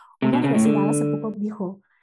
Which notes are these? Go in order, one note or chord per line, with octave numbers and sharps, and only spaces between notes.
C3
B2
C#3
A2
D3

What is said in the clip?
Una universidad hace poco dijo,